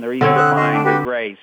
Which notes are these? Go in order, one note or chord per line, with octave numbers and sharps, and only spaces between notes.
D3 C4 C#5
D#6 E6 F#6
D#5 C6 C#6
D4 G5
F#4 G4 B4